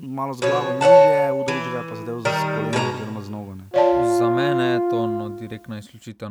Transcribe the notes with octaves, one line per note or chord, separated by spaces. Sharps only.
B2 F3 C#5
C#5 E5 F#5 A5
E3
D#3 G3 A#4
B2 G#3 A#4 A#5
F4 C#5 D5 A5